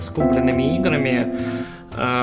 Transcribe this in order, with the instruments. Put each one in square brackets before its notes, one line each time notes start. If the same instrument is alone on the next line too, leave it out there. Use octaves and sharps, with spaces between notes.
[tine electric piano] B3 C4 F4 E5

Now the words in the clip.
с купленными играми